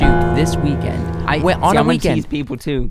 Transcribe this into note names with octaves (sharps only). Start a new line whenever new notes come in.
D1 E2 F4 G#5 F#6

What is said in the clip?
shoot this weekend. I Well, on see, a I'm weekend. people too.